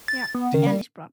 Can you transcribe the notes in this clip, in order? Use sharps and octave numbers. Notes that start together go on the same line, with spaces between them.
A6
B3
D#3
G3